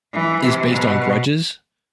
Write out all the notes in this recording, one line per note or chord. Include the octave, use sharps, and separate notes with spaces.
E3
C3
B2